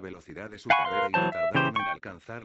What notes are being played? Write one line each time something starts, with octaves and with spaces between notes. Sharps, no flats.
F5 F#5 G#5 B5 C#6
A#4 B4 F5 C6
E3 F#3 C5 A5
E5
C#3 E3 G4 C5
G5 C#6